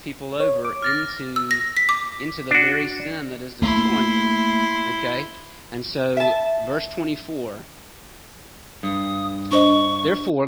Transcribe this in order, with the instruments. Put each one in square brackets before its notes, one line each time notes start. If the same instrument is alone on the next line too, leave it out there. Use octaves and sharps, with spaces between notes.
[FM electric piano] C#5
D6
[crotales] F6 A6 A#6
[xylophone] E6
A#6
B6
D6
[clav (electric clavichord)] D4 F#4
[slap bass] A3 A#3 [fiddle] E4 C6
[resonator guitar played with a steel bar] E5 A5
[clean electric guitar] G2 [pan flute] D#6
[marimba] D4 C5 D#5 [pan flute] C#6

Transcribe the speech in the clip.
people over into into the very sin that is destroying them. Okay? And so, verse 24. Therefore,